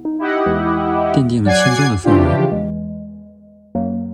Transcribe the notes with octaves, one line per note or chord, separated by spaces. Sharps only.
E4 G4 D#5 F#5
F#3 D5 F#5 G#5 G#6 C7
C#3 E3 F3 D4 F4 G4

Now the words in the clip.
奠定了轻松的氛围。